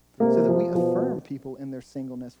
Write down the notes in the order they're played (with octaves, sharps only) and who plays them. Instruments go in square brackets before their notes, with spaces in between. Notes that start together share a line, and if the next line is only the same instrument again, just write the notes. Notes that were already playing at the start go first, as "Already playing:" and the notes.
[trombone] C3 [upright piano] A#3
[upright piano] F3
[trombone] B2 [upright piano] F3